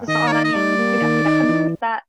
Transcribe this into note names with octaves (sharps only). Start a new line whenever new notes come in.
D#3 D#5
C#5
D#4 D5
D#5
G3 D5
A#3
D#3
D#4
E3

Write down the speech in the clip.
seseorang yang tidak kita ken kita